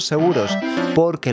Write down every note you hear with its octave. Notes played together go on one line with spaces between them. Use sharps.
F#2 D3
G3 D#5
G3 E5
C4 E4
F3 C#4 D4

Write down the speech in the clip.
seguros, porque